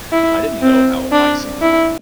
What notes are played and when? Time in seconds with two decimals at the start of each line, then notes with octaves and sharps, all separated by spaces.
0.12 E4
0.62 C4
1.12 D4
1.61 E4